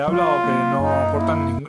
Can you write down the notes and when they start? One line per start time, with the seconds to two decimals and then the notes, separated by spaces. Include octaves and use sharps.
0.08 F#3 F4
0.44 A#3
0.79 F#2 D#4
1.15 A#3 E4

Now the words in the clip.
habla o que no aportan